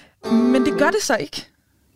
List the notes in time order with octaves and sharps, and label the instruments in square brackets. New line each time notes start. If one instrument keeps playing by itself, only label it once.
[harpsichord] F#2 A3 E5 [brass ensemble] G4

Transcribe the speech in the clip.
Men det gør det så ikke.